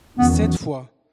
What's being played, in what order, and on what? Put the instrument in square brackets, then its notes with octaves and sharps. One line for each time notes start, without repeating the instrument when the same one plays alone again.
[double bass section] E2 D#3 F#3 C#4 [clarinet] B3